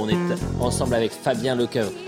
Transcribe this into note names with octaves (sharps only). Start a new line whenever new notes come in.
F3
F1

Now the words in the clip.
On est ensemble avec Fabien Lecoeur.